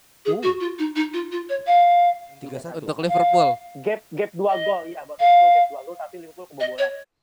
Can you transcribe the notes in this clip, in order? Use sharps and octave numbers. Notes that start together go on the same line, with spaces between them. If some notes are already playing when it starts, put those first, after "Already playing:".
G#4
F#4
F4
D#4
D#4
F4
F4
C#5
F5
F5
D#5
F5
D#5
C#5